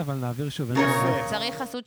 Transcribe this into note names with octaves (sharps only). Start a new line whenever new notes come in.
C#3 A#4 C#5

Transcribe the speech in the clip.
אבל נעביר שוב, אין ברירה. יפה. צריך חסות